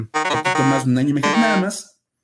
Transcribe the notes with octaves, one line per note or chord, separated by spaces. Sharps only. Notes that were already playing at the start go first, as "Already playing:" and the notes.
D#3
F#3
D3
D#3
F#3
D#3
D3
D#3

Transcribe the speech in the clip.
poquito más de un año. Imagínate nada más,